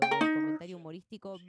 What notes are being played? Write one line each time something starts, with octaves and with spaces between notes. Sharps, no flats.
G5
A#4
D#4